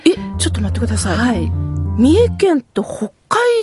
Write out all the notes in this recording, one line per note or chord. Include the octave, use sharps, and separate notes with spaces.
G3
F2
F2
F2
F2
F2
A#3
F2
D3
F2
G3
F2
F3